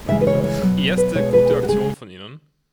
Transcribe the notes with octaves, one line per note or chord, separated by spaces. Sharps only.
C#3 E3 G#3 E5
B4
C#5
C#5
B2 F#3
B4
B2 G#3 C#5
B4
G#4
F#4
C#3 G#3 G#4